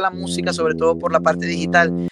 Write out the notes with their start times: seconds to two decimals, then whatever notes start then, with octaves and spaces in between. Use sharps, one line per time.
0.12 F2
0.55 E2
0.99 F2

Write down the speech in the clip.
la música, sobre todo por la parte digital,